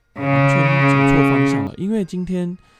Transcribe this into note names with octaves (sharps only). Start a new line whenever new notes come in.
C#3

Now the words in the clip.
完全走错方向了，因为今天